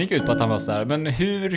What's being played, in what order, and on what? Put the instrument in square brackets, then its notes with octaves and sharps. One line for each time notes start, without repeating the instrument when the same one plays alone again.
[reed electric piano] D#3 E3 C#4 F#6